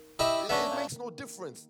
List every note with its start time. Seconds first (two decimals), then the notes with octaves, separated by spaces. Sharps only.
0.19 E4 G4 D#5 E5
0.49 B3 C#4 D4 E5
0.71 A#2